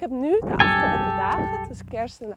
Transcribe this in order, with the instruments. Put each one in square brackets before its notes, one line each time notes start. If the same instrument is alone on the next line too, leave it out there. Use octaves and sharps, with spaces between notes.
[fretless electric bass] B1 F#2 G3 [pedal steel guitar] G4 A4 G#5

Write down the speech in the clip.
heb nu de afgelopen dagen, tussen kerst en